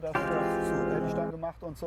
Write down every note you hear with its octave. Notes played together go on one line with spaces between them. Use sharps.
E3 G#3 C4 F4 G4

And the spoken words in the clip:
das, ich das absolut zu. hätte genau. ich dann gemacht und so.